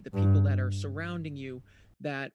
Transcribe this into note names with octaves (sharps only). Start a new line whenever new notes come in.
G2